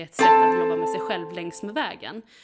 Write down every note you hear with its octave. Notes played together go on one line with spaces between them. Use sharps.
C4 A4 A5